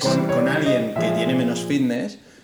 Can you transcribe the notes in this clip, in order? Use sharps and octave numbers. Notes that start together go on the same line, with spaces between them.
C3 E3 G3 C5
C#5
D5
D#5
A#2 F3 G#3 E5